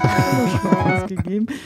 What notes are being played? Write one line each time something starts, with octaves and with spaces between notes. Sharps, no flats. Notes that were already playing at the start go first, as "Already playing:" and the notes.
Already playing: E4 F#5
F#3
E4
F#3
G#5
F#5